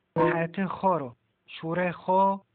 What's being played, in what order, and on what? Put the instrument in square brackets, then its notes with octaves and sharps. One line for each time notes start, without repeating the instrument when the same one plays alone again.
[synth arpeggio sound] E3 D#4 F4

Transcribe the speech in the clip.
hayetê xwe ro şûrê xwe